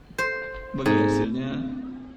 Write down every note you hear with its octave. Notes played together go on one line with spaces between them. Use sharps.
C5
G#2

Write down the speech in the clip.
bagi hasilnya